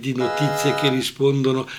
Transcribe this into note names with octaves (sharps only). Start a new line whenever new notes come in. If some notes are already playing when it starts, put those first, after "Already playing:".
G#4 B4 D#5 F5 E6